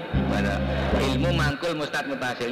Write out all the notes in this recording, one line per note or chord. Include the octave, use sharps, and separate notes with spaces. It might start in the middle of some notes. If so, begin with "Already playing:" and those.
C#2 C#3 G3 C4
C#2 C#3 G3 C4